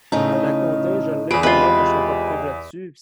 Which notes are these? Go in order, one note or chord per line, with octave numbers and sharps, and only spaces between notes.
A2 C#3 A3 D#4
E2 G#4 B4 D7
C3 G#3 F4 B4